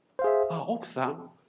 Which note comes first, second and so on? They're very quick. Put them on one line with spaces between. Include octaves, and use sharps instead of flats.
C5 F5 G#4 E5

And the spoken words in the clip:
「あ奥さん